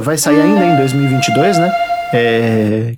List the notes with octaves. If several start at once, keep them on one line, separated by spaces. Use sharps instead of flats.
D4
F5